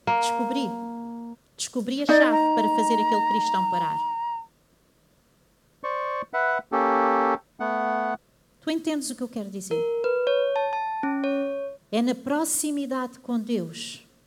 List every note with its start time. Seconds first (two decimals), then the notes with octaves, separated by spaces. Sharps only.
0.07 A#3
2.09 D#4 D5
2.32 A#5
5.84 C5 D5 C#6
6.33 B4 E5 F#5
6.72 A#3 C#4 G4 A4
7.60 A3 B3 F#5
9.71 A#4
10.04 B4
10.27 C#5
10.56 A5
10.73 A5
11.03 C#4
11.24 C#5